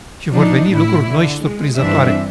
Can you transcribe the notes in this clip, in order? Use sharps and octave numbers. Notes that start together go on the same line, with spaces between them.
F3 D4 D#4
A2 E4
D3
G#3
G2 E3 C4 D4 E5